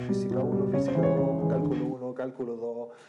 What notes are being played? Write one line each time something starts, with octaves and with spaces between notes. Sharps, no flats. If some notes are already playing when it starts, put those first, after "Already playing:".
Already playing: B2
G3
B2
G3
C#3 C#5
C5
E3 G#3
C#5
C#3 C#5
E3 G#3
D3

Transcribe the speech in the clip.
física 1, física 2, cálculo 1, cálculo 2,